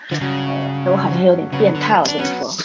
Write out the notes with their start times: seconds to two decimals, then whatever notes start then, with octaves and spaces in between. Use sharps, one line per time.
0.12 D3
0.21 G2 C#3 F#3 C#4 F#4
0.87 G2 F#3 C#4 F#4
1.52 C#3 F#3 B3 F#4
1.75 D3
2.08 D4
2.19 F#3 B3 C#4 F#4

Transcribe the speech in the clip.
对，呃，我好像有点变态了，这么说，